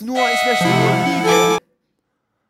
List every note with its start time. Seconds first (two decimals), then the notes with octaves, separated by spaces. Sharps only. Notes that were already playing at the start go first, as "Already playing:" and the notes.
0.15 D#5 E5 F#5
0.61 C3 F3 E4
1.24 A4 G#5 D6